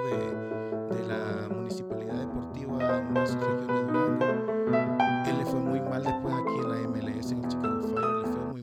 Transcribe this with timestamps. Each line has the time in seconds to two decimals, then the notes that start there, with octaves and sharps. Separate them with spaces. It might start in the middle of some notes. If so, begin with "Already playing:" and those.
Already playing: B4
0.11 A2
0.32 A2
0.51 A2
0.72 A2
0.91 F#3
1.12 A2
1.30 F#3
1.50 F#3
1.70 F#3
1.90 A2
2.09 E2
2.30 E2
2.50 B2
2.69 E2
2.80 D#5
2.89 E2 C5
3.09 B2
3.16 C5
3.28 B2
3.41 B4
3.48 B2
3.69 B2 B4
3.88 D#4
3.94 B4
4.07 B2
4.21 C5
4.28 A3
4.48 A3
4.67 B2
4.73 E5
4.87 B2
5.00 G5
5.07 B2
5.27 E3
5.47 C4
5.66 G2
5.86 C4
6.05 C4 A5
6.25 E3
6.32 B5
6.45 A3 C6
6.59 D#6
6.65 C4
6.85 E2
7.04 E2
7.25 B2
7.44 E2
7.63 A3 E6
7.83 A3
7.96 E6
8.03 A3 D#6
8.24 E2